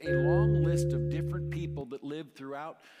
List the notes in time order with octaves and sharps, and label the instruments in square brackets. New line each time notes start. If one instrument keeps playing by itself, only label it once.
[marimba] D2 D3 F4 C5 G#6